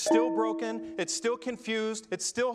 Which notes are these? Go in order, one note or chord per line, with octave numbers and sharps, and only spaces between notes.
E4 D#5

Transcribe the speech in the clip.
still broken, it's still confused, it's still